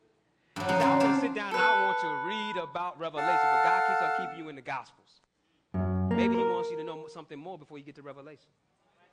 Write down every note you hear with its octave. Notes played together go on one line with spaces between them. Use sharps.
G2 F#3
C#3 F3 D#4
C#3 F#3 C4 C#4 F4
D4 C5 C#5 F5 A5
A4 B4
A4 F5 F#5 A5
F#2
A#3
A#4